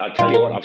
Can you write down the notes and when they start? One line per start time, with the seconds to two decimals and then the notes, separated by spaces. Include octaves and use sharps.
0.19 A#2 G3 F4
0.34 A#4